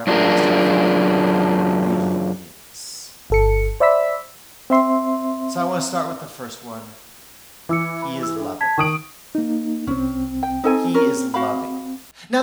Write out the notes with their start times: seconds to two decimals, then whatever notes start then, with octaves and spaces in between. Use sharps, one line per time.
0.07 F#2 D4 F4 G#4 A#4
3.30 G1 A4 C#7
3.80 C5 D5 E5 B5 E6 B6
4.70 C4 E5 C6
7.69 E3 D6 E6 C#7
8.02 B5
8.23 E6
8.36 D4 A4
8.61 A5 G#6 B6
8.78 D#3 C#6 D#6 D7 F#7
9.35 A#3 D#4
9.87 C2 C4 C#4
10.43 G5
10.64 C4 D#4 A4 G#5
10.94 C#4 A#4
11.34 F#4 F5 B5